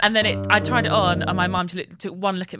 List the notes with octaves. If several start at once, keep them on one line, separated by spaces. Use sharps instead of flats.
G2
D#3
G1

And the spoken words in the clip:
And then it, I tried it on, and my mum took, took one look at